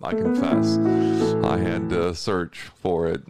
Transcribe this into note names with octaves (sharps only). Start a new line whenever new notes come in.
A3
B3
C#4
A2 E3 E4
F#4
A2 E3 A4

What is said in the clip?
I confess. I had to search for it.